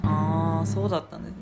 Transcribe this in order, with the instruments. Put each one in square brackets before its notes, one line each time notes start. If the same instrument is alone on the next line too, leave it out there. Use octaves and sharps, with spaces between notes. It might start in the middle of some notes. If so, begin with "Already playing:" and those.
[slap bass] G#2 C#3 G3